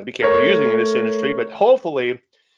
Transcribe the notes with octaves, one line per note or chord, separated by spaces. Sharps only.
A3 A#4 C#5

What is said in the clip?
to be careful using in this industry, but hopefully